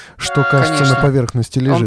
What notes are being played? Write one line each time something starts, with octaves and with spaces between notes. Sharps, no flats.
F#4 C#5 F5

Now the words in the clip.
что кажется Конечно. на поверхности Он лежит.